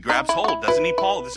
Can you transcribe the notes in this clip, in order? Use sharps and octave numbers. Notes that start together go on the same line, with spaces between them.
D#4
E4
F#4
E4
E4 B4
E4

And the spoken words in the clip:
grabs hold, doesn't he, Paul, of this